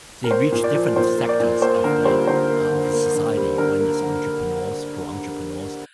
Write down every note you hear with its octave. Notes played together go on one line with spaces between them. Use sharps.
A#4
A#3 C5
A#2
D5
F3
A#2 C5
A#3
D5
A#2
A#3 C5
D3 A#4
G3 C5
D3 C5
A#3
D3
A#3
D3
G3
D3 A#4
A#3
D3